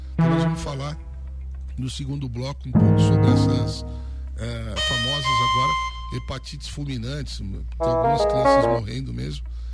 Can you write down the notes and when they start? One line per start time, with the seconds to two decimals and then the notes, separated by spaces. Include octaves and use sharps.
0.19 E3
2.75 G#2 D#3 E3 G#3 A3
3.28 B3 C#4
4.77 D#5
5.25 C6
7.80 E3
8.04 A#3
8.19 G#3
8.45 C#4
8.62 A#2